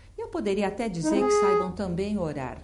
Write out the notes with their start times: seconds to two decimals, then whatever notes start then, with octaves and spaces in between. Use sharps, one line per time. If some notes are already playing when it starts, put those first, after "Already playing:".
1.04 D#4
1.09 E4
1.14 C4
1.19 G#4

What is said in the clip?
e eu poderia até dizer que saibam também orar.